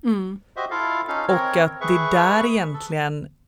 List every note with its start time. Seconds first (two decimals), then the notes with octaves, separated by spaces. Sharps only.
0.56 F#4 G4 C5 D#5 E5
0.71 E4 F4 A4 F5
1.08 C#4 D#4 A4 F5
1.28 C4 A#4 C#5
1.81 G#4 B4 E5 C#6
2.74 A4